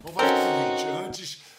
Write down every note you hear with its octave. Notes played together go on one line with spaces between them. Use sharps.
C4 C#4 D#4 F#4 A4 A#4